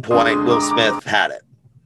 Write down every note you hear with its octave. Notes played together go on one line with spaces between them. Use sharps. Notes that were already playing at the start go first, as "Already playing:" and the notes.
F2 D3 G#3 C6 D#6
C6 D#6
A#5 D6
A#5 D6